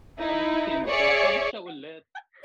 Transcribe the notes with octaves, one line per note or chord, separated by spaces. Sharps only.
D#4 E4
G#4 C#5 D5 E5 C#7